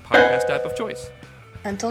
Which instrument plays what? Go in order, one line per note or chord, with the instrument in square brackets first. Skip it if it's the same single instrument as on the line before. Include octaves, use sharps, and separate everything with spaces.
[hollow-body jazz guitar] B4 C5 D#5 F#5 G#5